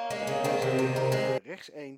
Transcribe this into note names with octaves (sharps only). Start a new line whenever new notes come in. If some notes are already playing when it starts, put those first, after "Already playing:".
Already playing: A#3 C#4
G#3
C#3
D#3 C4
C3
C3
D#3
G#3